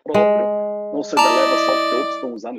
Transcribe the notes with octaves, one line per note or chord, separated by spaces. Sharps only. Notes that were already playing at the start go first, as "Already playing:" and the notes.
G#3
E4 D5 D#5 A5 A#5